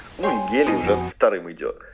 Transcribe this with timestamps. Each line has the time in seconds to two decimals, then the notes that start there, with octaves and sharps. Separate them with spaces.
0.23 C#5 G5 G#5 C6
0.66 B2 D#4
0.83 F2 F#4